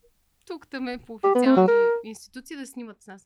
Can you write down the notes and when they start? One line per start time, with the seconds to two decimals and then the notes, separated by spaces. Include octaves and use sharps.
1.24 G4
1.35 B3
1.46 C4
1.56 F#3
1.67 A#4